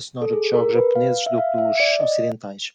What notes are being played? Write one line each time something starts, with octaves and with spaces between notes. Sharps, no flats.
A4
G#4
A#4
B4
F5
E5
F5
E5
D5
D#5